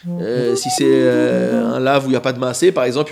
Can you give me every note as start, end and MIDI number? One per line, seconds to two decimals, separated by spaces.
0.04 0.23 53
0.33 0.42 49
0.45 0.57 67
0.63 0.78 78
0.80 1.07 64
1.12 1.25 63
1.30 1.46 54
1.49 1.69 58